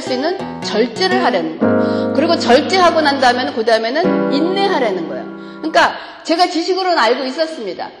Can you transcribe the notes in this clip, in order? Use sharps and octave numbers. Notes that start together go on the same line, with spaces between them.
G4
E2
F#3
F#3
B3
G#2 A#3 C4
E3 G3 C#4 B4